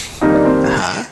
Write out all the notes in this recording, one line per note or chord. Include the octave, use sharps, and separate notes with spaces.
F2 D#3 G3 A#3 D#4
D4
C4